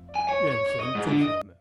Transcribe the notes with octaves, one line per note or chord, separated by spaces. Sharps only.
G#5
C#5
C#5
C#5
D#5
G#2
D3
D#5